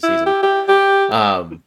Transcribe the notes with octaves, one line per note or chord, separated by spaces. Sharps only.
E4
G4
G4
G4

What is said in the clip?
season. Um,